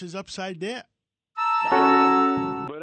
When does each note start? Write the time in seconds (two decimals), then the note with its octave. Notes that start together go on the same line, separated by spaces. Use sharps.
1.37 A5 A#5 E6
1.72 C#4 F#4 A4